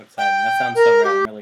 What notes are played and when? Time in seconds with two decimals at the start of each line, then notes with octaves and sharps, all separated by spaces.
0.18 G5
0.75 A#4
1.04 G4